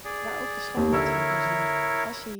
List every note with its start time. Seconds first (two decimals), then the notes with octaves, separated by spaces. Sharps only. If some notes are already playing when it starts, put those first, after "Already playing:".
0.05 G#4 D5
0.77 D#2
0.92 D3 E4 A#4 C#5 E6